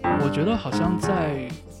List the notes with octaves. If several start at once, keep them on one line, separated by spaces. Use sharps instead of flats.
F2
G2
G#2
E2